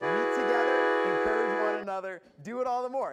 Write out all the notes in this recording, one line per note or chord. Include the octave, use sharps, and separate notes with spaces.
E4 F#4 G#4 B4 D5